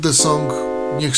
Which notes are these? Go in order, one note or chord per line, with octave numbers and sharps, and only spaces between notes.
C4 D#4 F#4 A4 C5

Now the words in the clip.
the Song. Niech